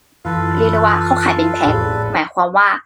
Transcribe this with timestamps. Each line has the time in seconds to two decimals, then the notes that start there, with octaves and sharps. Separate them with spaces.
0.25 F#2 E3 F4 A4 B4
1.66 A1 F2 A2 G3 G#4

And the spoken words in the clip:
เรียกเลยว่าเขาขายเป็นแพ็คหมายความว่า